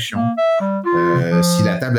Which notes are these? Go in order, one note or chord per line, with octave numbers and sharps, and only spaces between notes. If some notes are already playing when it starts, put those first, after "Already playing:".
A#3
E5
G3
F4
F3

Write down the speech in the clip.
chiant. Euh, si la table